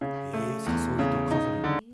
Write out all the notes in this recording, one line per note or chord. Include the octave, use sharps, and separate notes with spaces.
C#3
A3
E2
C#3
D#4
D3